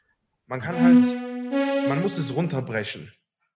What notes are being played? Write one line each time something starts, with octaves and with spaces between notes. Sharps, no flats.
B3
C#4